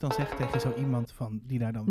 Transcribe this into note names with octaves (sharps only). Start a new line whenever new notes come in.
A3
G#3
C#3
C#4
A#3